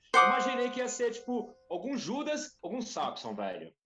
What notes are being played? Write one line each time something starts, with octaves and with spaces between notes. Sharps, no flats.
C5 F#5 D6 D#6